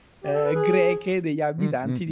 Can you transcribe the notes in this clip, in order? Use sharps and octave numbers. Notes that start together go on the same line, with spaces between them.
G4
A4
B4
G#4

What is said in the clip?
eh, greche degli abitanti mm-hmm.